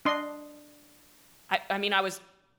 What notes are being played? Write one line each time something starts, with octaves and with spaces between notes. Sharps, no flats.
D4 D#5 C6